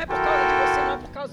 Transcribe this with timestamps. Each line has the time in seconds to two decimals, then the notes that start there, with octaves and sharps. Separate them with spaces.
0.10 E4 F#4 A4 A#4 G5 C6